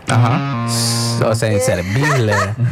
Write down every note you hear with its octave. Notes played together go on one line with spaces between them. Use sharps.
B2
C#3
A#2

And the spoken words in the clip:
Ajá. O sea, inservible.